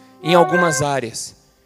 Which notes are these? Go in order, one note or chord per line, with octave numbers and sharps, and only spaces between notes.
F#4
C5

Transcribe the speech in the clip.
em algumas áreas.